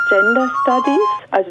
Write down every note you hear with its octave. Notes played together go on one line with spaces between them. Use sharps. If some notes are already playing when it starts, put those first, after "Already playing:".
Already playing: F6
D#6
C#6
C6
G#5
C6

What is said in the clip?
Gender Studies, also